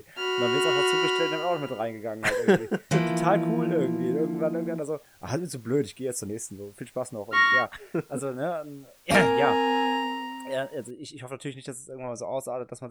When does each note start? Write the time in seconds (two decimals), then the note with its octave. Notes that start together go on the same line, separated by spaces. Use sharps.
0.16 F#4 B5 F6
2.91 E3 F3 A#3
7.32 C#6 F6 A#6
9.11 A#3 C4 A#4 G#5 A#5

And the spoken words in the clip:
Und dann haben wir uns auch dazugestellt und haben auch mit reingegangen halt irgendwie. Total cool irgendwie. Irgendwann irgendeiner so, ah, halt mir zu blöd, ich gehe jetzt zur nächsten so. Viel Spaß noch und ja, also ne, ja. Ja, also ich, ich hoffe natürlich nicht, dass es irgendwann mal so ausartet, dass man